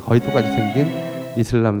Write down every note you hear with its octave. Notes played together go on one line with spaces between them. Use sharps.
C#3 G#3 C#4 F#5
C3 E3 C4 E5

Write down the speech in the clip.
거의 똑같이 생긴 이슬람